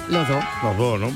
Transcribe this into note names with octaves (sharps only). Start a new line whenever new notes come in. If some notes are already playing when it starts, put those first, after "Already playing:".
Already playing: E4
G#4 F#5
A5
A3 G#5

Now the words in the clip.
Los dos. Los dos, ¿no?